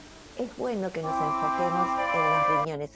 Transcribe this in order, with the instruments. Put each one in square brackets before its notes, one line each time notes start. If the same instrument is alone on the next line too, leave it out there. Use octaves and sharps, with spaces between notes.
[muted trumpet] C4 [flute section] E4 G5 D6
[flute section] C5 F5 B5 [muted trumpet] D5